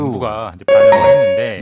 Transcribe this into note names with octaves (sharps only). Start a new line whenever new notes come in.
C#5
C#5
A#5
C#5